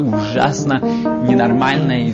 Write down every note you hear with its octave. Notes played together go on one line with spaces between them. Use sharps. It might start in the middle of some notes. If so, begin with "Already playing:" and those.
D#4
G3
D3
A#3
D#4
G3
F4
D#3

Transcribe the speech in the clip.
ужасно ненормальное, и